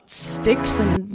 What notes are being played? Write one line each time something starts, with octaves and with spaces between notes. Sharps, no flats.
E2 C#3 E3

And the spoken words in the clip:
sticks and